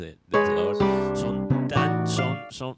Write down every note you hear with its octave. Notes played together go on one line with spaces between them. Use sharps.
G#3 B4 C#5
C2 G3 D4
C3 B3 C#4
A2 E3 D#4 F#4 D5
D5 F5